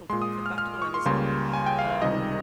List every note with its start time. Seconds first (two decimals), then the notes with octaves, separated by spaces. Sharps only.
0.10 A#2 G#3 C6
0.22 D#6
0.46 F6
0.58 F6
0.82 C#6
0.94 C6
1.05 C#2 C#3 G3 A#3 C6
1.53 G#5
1.66 G5
1.79 F5
1.90 F5
2.02 C#2 C3 D#3 G3 D#5